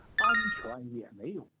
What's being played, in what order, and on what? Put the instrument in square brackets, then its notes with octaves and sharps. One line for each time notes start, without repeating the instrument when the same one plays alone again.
[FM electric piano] A6
D#6
F6
A#6